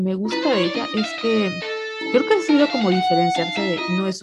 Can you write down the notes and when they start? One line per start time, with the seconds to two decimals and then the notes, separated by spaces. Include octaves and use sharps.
0.25 F4
0.32 E4 B4
0.43 C5
0.53 C#5
0.64 D5
0.74 D4 D#5
0.98 F5
1.04 E5
1.18 D#5
1.62 A4
2.01 E4
2.06 D#4
2.49 D#4 A#4
2.59 E5
2.70 F5
2.82 F#5
2.92 F#5
3.36 D#4 F5
3.57 E4 E5
3.78 F4 D#5